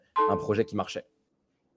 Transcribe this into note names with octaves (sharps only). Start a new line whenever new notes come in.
D#4 A4 A5 C6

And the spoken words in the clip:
un projet qui marchait.